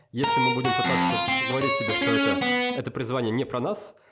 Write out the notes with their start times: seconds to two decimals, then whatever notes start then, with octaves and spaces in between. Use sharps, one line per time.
0.24 A#4
0.65 F#4
0.85 F2
1.10 F4
1.28 C4
1.62 C#5
1.90 F4
2.02 C#4
2.41 B3